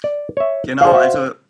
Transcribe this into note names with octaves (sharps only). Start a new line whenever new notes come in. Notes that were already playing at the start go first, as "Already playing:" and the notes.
D5
C#5 E5
F3 G#4 C5 F5
F#4 E5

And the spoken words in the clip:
Genau, also